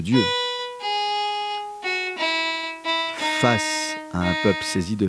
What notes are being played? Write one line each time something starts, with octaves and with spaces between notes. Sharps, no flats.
B4
G#4
F#4
E4
E4
D#4
D#4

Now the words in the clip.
Dieu. Face à un peuple saisi de